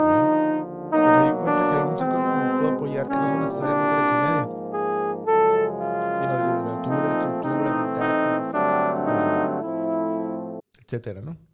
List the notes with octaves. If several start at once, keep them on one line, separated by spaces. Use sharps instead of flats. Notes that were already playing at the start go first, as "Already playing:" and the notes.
Already playing: D#2 D3 F3 D#4
B2 F#3 A#3 D#4
D4
B2 G#3 B3 C4
C2 A#2 G3 C#4
D4
G#2 F3 A#3
G#4
F#2 C#3 F3 G#3 A4
F4
A#2 F3 A3 C4
D#4
A2 E3 A3 C4 D#4
D#4
G2 D3 F#3 A3 C4 D4
D#4
A2 F3 A3 C4 E4